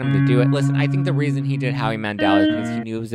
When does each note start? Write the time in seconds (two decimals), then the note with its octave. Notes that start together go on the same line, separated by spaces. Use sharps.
0.03 C#3
2.19 D#4
2.49 A#2